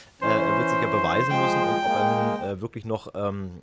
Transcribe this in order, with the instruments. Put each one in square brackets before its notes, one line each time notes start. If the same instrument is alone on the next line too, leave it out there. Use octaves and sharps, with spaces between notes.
[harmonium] E3 C#4 [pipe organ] C5
[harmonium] F3 G#3 [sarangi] G5
[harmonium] G#3 A#3